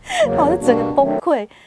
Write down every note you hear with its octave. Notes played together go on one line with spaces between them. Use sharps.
E2 C#3 F#3 A#3
B2 G3 A#3 D4 F#4
D#3 F#3 A3 C4